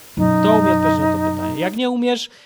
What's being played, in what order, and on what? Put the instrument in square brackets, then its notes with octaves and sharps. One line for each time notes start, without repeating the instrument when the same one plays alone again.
[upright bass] F#2 B2 [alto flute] D#4